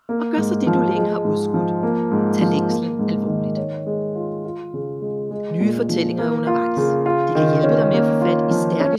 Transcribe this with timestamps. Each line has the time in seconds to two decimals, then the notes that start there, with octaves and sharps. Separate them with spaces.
0.09 A#3
0.37 G#2
0.67 F3
0.95 G#3
1.25 G#2
1.54 F3
1.83 A#3
2.12 G#2
2.41 F3
2.70 A#3
2.99 G#2
3.28 D#3
3.57 C#5
3.86 G#3
4.15 F4
4.45 F4
4.74 C#3
5.02 G#3
5.31 G#3
5.60 A#2
5.89 F3
6.18 A#3
6.47 F4
6.77 C#3
7.06 F4
7.35 D#3
7.63 C#4
7.93 A#3
8.21 F4
8.51 F3
8.80 C#4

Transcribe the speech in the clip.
og gør så det, du længe har udskudt. Tag længslen alvorligt. Nye fortællinger er undervejs. De kan hjælpe dig med at få fat i stærke